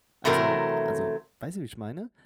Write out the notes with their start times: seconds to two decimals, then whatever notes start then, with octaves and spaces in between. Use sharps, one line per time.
0.25 C3 E3 F#3 A3 C4 A#4